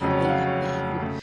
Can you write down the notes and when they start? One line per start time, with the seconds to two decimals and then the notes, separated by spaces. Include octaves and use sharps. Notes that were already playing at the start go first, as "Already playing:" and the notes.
Already playing: F1 F2 C#3 F#3
0.10 C#5
0.25 F#5
0.29 F5
0.46 C#5
1.02 C#3 A3